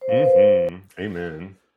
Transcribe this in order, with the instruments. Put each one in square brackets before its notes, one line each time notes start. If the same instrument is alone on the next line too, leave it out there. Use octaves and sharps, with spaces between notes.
[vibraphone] C5
F5
B4
C5